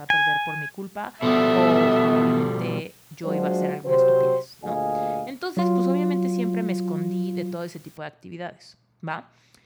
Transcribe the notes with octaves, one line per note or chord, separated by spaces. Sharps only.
G#5
B2 F3 G3 B3 A4 E5
F#3 G#3 D4 F4 F#4 C5
C3 F#3 C4 C5
D2 A#2 G#4 D#5 F5 G#5
F#3 F4